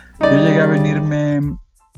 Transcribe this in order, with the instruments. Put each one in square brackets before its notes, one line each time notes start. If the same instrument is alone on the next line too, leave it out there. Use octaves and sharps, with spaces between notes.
[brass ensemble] C#3 G3 [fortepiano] D#4 D5